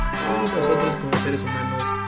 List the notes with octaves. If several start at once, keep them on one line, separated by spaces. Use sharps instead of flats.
F#2 A2 D#3
G3 C4 A4